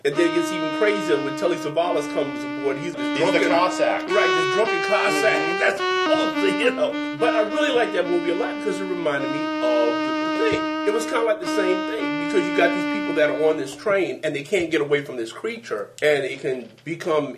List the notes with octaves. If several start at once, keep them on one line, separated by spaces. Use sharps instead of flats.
D#4
D4
D4
D4
D#4
F#4
G4
F#4
D#4
D4
C4
D4
D#4
D#4
D4
D#4
D#4
D4